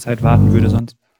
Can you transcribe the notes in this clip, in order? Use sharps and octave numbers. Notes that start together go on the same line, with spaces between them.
G1